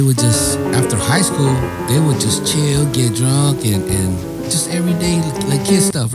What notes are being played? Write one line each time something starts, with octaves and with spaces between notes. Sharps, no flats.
D4
C#3
C#3
F#3
A#3
C#4
A#3
F3
F2
F2
F3
C#3
G3
D3
A#3
A#3
E4
E4
E4
E4
F#3
D#3
F#3
C3
C#3
E3
C4
E3
B3
G#3
F3
F3
G3
G3
G3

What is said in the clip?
would just after high school they would just chill, get drunk, and and just everyday like kid stuff,